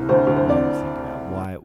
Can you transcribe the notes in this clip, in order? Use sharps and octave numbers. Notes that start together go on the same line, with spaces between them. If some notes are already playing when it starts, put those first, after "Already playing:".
Already playing: C2
D2 C5
D2
C5
C4 D5